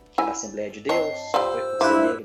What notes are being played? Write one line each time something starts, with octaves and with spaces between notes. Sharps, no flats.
E4 G#5
C4 C#5 D#5 A5 C7
F3 G3 C5 D5 E6
G2 F3 E4 D6 F#6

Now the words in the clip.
que é da Assembleia de Deus, que foi conselheiro